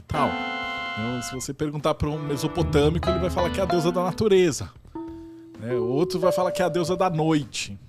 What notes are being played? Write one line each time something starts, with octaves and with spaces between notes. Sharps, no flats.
A3 B3 C4 F5 C6 E6 F#6
E3 D4
E1 D2 D#3
C4 G#4 E5
A3 B3 D4 A4 B4
F5
E4
F#4
D5